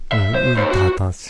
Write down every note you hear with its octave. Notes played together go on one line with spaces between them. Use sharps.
E5
C5
D#2
F#4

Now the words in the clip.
う、う、た、た、